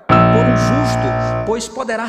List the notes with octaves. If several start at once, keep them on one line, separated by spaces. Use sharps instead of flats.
A#1 E6